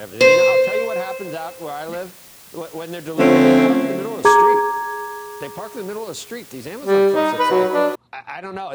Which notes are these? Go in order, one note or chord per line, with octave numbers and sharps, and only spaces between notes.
C5
D3 F3 A3 C4 C#4
G#4 A#5 D6 G#6
G3
D#4
B4
F#3
D4